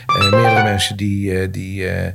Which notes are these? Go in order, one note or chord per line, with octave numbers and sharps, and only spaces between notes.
D6
E6
C5
G5
F#5